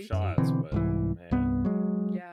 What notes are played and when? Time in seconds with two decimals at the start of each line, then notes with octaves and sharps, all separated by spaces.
0.13 F#2
0.38 B2 D3 E3 C4
0.72 C2 G#2 E3
1.31 C2 G2 B3
1.65 F#3 G#3